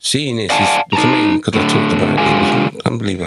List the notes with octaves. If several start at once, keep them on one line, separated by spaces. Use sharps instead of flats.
D5 F5 F#5 G#5 A5
D#4 A5 A#5
A2 D3
D3 G#3 F4 G4 F5 G#5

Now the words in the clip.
seeing this is it's amazing because I talked about it. It's unbelievable.